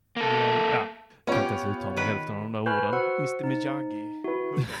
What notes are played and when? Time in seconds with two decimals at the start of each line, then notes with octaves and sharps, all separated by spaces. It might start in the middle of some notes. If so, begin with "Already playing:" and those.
0.16 A#3 A4
1.27 B3 C#4 F4 G4 C#5
1.97 D#3 B4
2.66 B4 G#5 B5 C#6 F6 G6
2.93 F#4 C5 F#5 E6
3.44 D#4
4.24 E4 F#4 B4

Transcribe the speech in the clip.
Miyagi ja, kan inte ens uttala hälften av de där orden. Mr Miyagi.